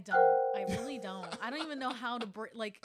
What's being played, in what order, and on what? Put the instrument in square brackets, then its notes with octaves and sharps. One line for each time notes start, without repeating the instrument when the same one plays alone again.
[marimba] A#4 C5 F#5 G5 F6 F#6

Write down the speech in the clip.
don't. I really don't. I don't even know how to br- like